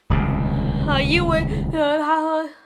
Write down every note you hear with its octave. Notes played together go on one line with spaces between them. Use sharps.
D#1 C#2 C3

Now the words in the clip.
啊，因为呃，她